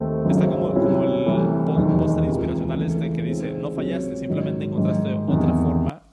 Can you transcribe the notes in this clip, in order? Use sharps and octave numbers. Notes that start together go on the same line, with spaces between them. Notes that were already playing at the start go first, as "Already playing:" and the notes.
Already playing: D#2 D#3 A3 C4
G#1 F#2 C#3 F#3 C4
C2 C3 F#3 C#4 E4
C2 C3 E3 A3
E1 D#2 D#3 G#3 D#4
C#2 C3 E3
C#3 E3 A3
C#3 G#3 C4 D#4
C#2 C3 F#3 C#4 F#4
G#2 D#3 F#3
G#2 D#3 G#3
E2 C3 D#3